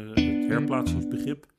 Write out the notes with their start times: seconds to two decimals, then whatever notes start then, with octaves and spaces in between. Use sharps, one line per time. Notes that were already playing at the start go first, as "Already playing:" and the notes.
0.17 E2 B3 D4
0.51 D3
0.86 E2